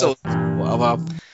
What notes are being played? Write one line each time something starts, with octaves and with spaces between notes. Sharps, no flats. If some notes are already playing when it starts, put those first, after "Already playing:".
G2 A#2 E3 F3 G3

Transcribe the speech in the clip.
so, aber